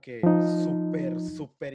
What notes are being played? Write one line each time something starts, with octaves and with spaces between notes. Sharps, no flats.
F3 D#4